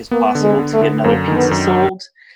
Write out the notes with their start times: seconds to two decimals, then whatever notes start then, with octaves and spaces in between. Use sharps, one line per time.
0.11 A#3 B3
0.35 D3
0.42 G#3
0.59 D3
0.73 A3
0.81 D3
1.04 F#2 A#3
1.28 D#3
1.36 B3
1.51 F#2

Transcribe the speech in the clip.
as possible to get another pizza sold,